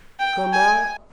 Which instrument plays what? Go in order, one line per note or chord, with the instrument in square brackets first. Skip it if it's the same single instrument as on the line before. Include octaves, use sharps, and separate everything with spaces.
[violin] G5
G#5